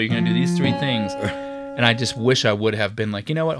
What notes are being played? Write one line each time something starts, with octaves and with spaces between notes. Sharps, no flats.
F3
C#4